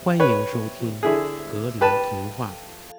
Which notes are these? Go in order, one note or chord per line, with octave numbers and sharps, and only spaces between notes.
B4 C#5
D3 E4 G#4
G4 B4 A5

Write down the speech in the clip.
欢迎收听《格林童话》，